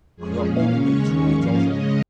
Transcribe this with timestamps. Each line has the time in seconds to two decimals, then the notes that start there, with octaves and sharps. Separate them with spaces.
0.16 F2 F3 G#3 C#4 G#4
0.45 A#2 A#3 C#4 F5
0.72 C#3 G#3 C#4 C#5
1.01 D#2 D#3 G#3 C#4 C#5
1.29 G#2 F3 A#3 C#4 F5
1.58 C#3 G#3 C#4 D#5